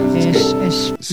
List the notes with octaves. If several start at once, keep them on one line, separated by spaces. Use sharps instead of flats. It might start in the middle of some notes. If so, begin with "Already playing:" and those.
Already playing: C3 G3 D4
A4